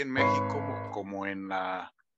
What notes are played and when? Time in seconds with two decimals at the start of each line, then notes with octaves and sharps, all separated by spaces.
0.17 G#1 B4 C#5 B5 C#6 C7